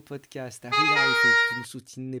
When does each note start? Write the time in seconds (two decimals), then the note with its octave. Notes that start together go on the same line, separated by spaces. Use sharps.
0.72 G#4
0.84 G#4
0.96 A#4